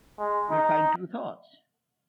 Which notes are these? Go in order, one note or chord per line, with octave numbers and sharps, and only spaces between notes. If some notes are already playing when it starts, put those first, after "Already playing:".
G#3
D#4